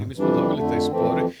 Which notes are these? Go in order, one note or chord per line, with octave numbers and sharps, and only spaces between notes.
F2 E3 G3 D4
F2 D3 A3
F2 E3 A3 C4